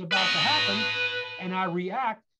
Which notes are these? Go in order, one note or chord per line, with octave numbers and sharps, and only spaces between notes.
B4 A5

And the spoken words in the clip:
about to happen? And I react